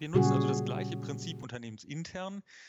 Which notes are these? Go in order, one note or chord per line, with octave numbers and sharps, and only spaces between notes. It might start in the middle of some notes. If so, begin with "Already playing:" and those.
A#2 C#3 F#3 G3 F#4 G#4